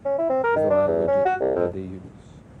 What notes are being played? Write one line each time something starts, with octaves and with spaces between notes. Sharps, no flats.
C#4
E4
C4
A#4
D#3
D4
E2
C#4
F#4
C2
F2